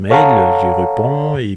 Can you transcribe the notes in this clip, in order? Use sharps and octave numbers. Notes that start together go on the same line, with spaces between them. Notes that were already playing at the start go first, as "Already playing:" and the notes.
A4 C#5 F5 F#5 A5 A#5